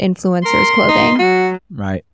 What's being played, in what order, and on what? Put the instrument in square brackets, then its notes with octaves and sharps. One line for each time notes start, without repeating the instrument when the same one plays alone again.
[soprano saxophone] A#4 [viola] C6
[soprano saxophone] D#4
[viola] F#3 [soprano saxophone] F#4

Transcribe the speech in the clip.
influencers' clothing. Right.